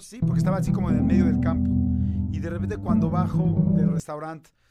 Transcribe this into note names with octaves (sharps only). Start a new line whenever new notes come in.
B2 E3
E3
B2
D#3 F#3
B2
B2 E3 G3
E2
G3 B3
E2 A3 C4
B2 G3 B3
E2
E2
E2
B2
E2
G2
G2
G2
G2
G2
G2
G2 F#3 A3
E3
G2
E3
G2
G2 E3
E3
G2
D#3 F#3
G2 E3 G3